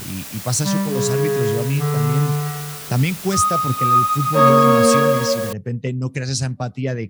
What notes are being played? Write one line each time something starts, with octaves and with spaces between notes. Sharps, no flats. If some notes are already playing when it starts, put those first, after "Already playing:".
G3
C#3
D3
D#6
A#3 C#5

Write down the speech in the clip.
Y, pasa eso con los árbitros. Yo a mí también, también cuesta porque el fútbol mueve emociones y de repente no creas esa empatía de